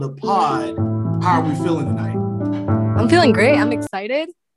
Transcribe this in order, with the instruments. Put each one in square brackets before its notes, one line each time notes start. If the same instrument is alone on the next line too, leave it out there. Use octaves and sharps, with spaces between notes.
[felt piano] A3
E4
A2
E3
C4
E4
A2
G3
D4
A2
A2
A3
D4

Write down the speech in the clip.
the pod. How are we feeling tonight? I'm feeling great. I'm excited.